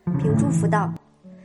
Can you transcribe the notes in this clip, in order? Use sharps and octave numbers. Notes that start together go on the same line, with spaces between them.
F3
C#3
D3
A2
E3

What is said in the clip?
并祝福道